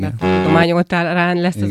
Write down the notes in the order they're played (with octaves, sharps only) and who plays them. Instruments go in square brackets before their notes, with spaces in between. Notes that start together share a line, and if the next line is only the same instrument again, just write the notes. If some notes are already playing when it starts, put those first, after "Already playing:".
[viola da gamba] F#2